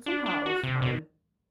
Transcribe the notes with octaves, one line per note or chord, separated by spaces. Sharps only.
D4
D4
F#4
C3
B2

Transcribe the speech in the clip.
zum Haarausfall.